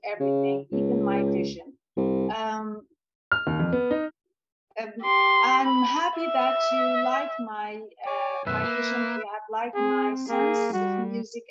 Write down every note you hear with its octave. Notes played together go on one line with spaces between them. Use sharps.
C#3
C#2
C2
F6
D#2
F2
B3
D#4
G4 C6
B5
E5
C#5 G#5 D6
F#2 B2 B4 E5 E6
A#3
C4 G#4
A#3 G#4
G3 F#4